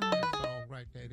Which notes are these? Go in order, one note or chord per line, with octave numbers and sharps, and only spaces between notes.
A4
D#5
B4
G#4
D#5